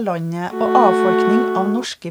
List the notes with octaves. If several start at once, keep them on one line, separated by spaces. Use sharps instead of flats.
A3 F#4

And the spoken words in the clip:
landet og avfolkning av norske